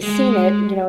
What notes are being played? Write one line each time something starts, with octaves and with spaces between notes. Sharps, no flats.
G#3